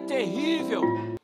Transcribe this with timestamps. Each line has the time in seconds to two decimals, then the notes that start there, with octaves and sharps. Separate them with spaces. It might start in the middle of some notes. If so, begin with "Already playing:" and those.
Already playing: G3 C4 E4
0.11 G3
0.35 E4
0.59 C4
0.83 A2 F4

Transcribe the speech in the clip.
terrível,